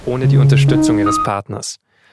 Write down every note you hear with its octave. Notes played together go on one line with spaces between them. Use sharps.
C#3
D#4
D#6